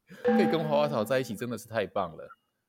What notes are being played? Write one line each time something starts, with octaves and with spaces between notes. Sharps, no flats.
A3 B4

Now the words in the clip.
可以跟花花草在一起，真的是太棒了。